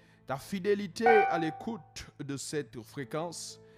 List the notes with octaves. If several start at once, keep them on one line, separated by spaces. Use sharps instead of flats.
F#5 G5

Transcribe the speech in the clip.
Ta fidélité à l'écoute de cette fréquence